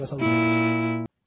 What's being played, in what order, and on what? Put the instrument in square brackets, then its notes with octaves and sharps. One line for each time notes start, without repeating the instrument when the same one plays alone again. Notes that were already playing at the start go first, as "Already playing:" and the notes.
[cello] A#2 E4